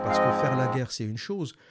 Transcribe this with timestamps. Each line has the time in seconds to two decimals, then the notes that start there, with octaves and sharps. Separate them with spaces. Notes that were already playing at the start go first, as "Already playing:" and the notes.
Already playing: G#2 F3 G#3 C4
0.09 F5
0.14 D#5
0.38 D#5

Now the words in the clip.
Parce que faire la guerre, c'est une chose,